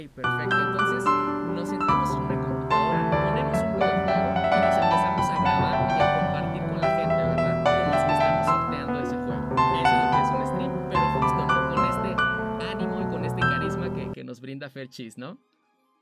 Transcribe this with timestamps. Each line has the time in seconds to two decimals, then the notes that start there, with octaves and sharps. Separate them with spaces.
0.24 B2 D6 F#6
0.44 G3
0.51 E6 G6
0.65 G3
0.79 D6 F#6
0.86 G3
1.06 D4 C6 E6
1.27 D4
1.48 G3
1.68 D4
1.81 E6
1.88 D2 B5 D6
2.10 C3
2.30 C3
2.51 C3
2.71 A3 A5 C6
2.92 E3
3.12 D2 D5
3.33 A3
3.53 F#2 E5
3.73 G3
3.81 D5 F#5
3.95 F#2
4.08 E5 G5
4.15 F#2
4.35 F#2 F#5
4.44 E5
4.52 D5 F#5
4.56 F#2
4.63 E5 G5
4.73 G5
4.77 E3 A5
4.91 G5 B5
4.98 F#2
5.18 G1 G5 B5
5.36 F#2 B5
5.45 F#5 A5
5.59 G1
5.73 E5 G5
5.80 G1
5.90 G5
6.00 G1 D5 F#5
6.21 F#2
6.41 E3
6.62 E3
6.82 G3 E5 G5
7.03 E2
7.10 E5
7.24 E1
7.38 E5
7.44 E1
7.65 E1 D5 F#5
7.86 D3
7.92 E5 G5
8.06 D3 A5
8.20 E5 G5
8.27 E1
8.47 E3 C6 E6
8.68 B3
8.88 B3
9.09 B3
9.30 D2
9.51 C3
9.57 A5 C6
9.71 C3
9.84 F#5 A5
9.91 B3
10.12 D2 G5 B5
10.33 C4
10.53 F#3
10.74 F#3
10.94 D2 A5 C6
11.15 C3
11.22 B5 D6
11.36 F#3
11.49 D6 F#6
11.56 C4
11.77 B1 C6 E6
11.97 A3
12.18 A3 D6 F#6
12.38 A3
12.59 A3
12.80 F#3
13.00 B1
13.21 B2
13.41 E1 E6 G6
13.62 G3
13.83 G3